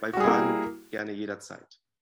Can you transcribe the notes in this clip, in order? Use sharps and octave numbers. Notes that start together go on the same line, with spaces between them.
G3 A#3 E4 F#4 G#4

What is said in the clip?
Bei Fragen gerne jederzeit.